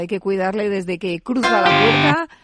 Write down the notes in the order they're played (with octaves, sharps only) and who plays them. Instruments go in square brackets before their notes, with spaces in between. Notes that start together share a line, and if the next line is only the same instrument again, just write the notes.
[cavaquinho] F4 C5 F5
[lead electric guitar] D3 G4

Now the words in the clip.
Hay que cuidarle desde que cruza la puerta